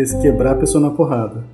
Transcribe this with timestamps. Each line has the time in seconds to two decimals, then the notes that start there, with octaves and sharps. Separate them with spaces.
0.11 G1 C4
0.41 G4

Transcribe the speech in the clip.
quebrar a pessoa na porrada.